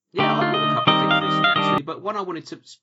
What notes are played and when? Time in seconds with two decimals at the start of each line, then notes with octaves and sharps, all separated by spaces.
0.19 D3 A3 D#4 G4
0.41 F4
0.54 D#5
0.87 D#3 G3 C4 D#4 D#5
1.11 F5
1.21 D#5
1.44 F5
1.56 D#3 G3 D4 D#5